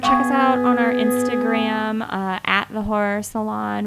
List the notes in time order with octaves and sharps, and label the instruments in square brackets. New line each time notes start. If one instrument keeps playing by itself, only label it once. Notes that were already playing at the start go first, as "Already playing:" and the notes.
[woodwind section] B3 G#4 [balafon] F5 G5 C#6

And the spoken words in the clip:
Check us out on our Instagram uh, at the Horror Salon.